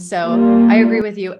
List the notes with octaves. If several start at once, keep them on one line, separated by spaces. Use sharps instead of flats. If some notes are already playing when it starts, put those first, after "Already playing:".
G3 A#3 F4